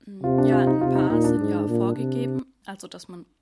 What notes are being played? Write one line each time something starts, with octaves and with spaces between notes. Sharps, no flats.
C3 F4
D4
F4
D#4
C3 F4
D#4
A#2 D#4
D4
G#2
A#2
C3